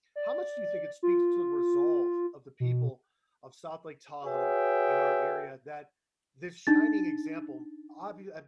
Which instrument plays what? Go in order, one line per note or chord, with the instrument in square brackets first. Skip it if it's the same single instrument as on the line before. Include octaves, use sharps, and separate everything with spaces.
[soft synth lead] D5
F4
B2
[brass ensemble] F#4 G#4 B4 C#5 E5 G5
[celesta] D4 D#4 A6